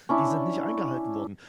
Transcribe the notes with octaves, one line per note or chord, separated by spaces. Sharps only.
C#4 D4 E4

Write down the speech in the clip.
die sind nicht eingehalten worden.